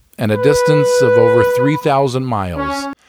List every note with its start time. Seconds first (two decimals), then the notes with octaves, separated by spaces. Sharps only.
0.33 B4
2.56 C#4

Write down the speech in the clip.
and a distance of over 3,000 miles